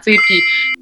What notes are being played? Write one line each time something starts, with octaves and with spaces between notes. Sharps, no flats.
C7
E6
D7